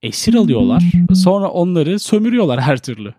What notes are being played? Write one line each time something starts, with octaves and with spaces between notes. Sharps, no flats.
A#3
B3
F3
F3
F#3